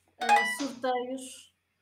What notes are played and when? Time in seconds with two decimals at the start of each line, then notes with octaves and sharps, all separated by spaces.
0.21 F#5
0.29 G#5
0.36 B5